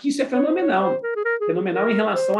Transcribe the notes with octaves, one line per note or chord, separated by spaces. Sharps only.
C#5
C5
C#5
C5
A#4
G#4
A#4
G#4
G#4
A#4
C5